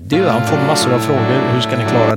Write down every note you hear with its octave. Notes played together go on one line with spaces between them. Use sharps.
A2 F4
F#3 A3 D4
A2 E4
F#3 A3 D4
A2
F#3 A3 D4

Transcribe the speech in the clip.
det ju, han får massor av frågor. Hur ska ni klara